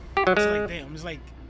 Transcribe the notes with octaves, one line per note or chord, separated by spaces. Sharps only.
G4
F#3
G#3